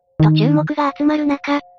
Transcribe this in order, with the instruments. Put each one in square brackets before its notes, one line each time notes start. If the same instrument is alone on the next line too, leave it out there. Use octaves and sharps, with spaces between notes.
[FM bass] D#3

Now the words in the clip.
と注目が集まる中、